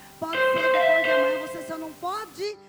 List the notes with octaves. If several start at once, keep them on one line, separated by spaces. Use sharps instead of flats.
C5
C5
F5
E5
C5